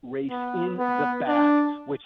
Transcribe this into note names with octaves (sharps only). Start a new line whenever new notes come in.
B3
B3
D4